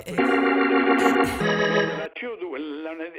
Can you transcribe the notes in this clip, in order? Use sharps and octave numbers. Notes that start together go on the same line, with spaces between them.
B3 C#4 F#4 G4 A#4 F5
E3 G#3 G#4 C#5 B5 A#6